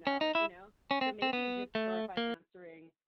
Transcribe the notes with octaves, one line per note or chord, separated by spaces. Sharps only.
C#4
D#4
E4
C#4
C4
C4
B3
A3
A#3